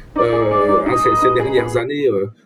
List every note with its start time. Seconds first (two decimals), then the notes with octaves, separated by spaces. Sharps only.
0.16 D#4 D5
0.33 G#4
0.51 G#3 D5
0.68 D#4
0.86 D#4 D#5
1.04 B4
1.22 D#4
1.40 G#4
1.57 B3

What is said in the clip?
euh, hein, ces, ces, dernières années euh,